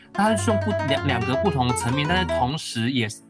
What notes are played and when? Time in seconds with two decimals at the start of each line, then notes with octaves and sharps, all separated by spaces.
0.15 F4
0.26 G2 E4
0.38 F4
0.50 E4
0.61 D#4
0.70 E4
0.79 D#4
0.88 E4
0.97 F#2 F4
1.09 F#4
1.21 G4
1.33 F2 E4
1.45 G#4
1.69 A4
1.81 A#4
1.88 B4
1.92 C5
2.04 E2 B4
2.16 A#4
2.29 E4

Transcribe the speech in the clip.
他是用不两两个不同的层面，但是同时也